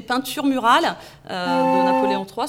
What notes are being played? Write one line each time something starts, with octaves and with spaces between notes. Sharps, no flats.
C4 A5